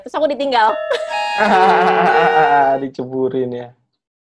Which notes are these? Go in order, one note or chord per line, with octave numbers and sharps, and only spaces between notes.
D#5 E5
G#5 A#5
F#3 A4
A#4 F#6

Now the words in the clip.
Terus aku ditinggal. diceburin ya.